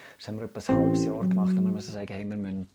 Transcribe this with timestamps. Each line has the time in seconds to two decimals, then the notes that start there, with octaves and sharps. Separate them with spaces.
0.69 A1 C4
1.22 F#3